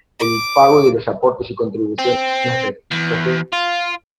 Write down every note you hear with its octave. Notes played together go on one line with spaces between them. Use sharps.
D6
C4
E2
F4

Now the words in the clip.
el pago de los aportes y contribuciones respecto